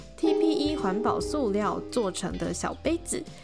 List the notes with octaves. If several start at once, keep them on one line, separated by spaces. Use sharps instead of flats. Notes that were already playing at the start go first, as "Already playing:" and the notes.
D#4 G4 G#4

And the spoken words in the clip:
TPE 环保塑料做成的小杯子，